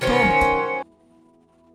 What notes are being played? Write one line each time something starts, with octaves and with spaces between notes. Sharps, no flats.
D#3 F#3 C#4 C5